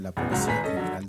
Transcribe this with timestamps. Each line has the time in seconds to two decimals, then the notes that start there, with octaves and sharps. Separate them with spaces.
0.17 A1 E2 B2
0.31 C#2 G#2 F#3
0.47 G#1 B4 G#5 A#5 B6
0.64 C#4 A4 D#5
0.77 D3 F#3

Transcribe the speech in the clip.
la Policía Criminal